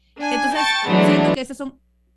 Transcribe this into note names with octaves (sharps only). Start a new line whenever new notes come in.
D4 G#5
G5 A5 C#6 A6
E3 F#3 G#3 A3 B3 D4